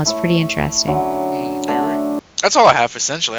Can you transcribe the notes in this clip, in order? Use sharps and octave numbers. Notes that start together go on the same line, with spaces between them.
A3 E4 A4 C#5
D3 F#3 C#4
D3 A3 D4 A4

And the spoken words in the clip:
It's pretty interesting. Mm, I agree. That's all I have essentially.